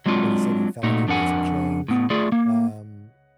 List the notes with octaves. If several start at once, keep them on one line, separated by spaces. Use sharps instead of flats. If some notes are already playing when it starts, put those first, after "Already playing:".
F#3 G#3 C4 D4 F4
A#2 A3 D#4 F#4
F2 D4 A#4 F#5 G#5
A2 B3
A3 F4 G#4 D5
A#3